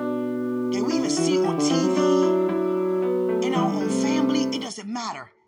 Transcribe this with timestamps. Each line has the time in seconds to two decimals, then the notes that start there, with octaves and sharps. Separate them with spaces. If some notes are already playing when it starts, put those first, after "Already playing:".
Already playing: B2 D4
0.91 C3 E4
1.04 D3
1.17 E3 F#4
1.31 F#3
1.44 E3 G4
1.57 D3
1.70 E3 C4
1.83 F#3
1.96 F#3 D4
2.23 E4
2.49 F#3 E4
3.02 B3
3.29 A3
3.55 E3 G3
3.72 D3
3.81 A3
3.90 C3